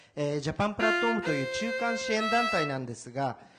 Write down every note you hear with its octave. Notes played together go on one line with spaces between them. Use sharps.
F4
C5
E5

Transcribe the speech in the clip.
えー、ジャパンプラットフォームという中間支援団体なんですが、